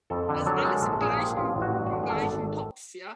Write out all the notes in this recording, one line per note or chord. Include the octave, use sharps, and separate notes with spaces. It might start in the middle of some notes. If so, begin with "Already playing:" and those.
F2 A4
D3
F#3 A4
A#4
G#3 A4
A#1 A4
A#2 G#4
F3 G4
A1 F4
A1
F#4
G2
D3 F#4
G#4
G#1 A4
G#1